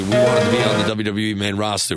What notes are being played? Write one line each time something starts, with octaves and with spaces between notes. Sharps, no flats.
G#3
A#3
G#3
A#3
B3
G#3
F3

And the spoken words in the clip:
We wanted to be on the WWE main roster.